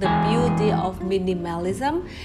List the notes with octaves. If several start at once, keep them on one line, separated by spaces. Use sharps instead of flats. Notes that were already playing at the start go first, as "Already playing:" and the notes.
E3 G#3 G#5